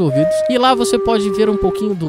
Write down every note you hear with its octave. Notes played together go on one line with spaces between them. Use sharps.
D#5
G4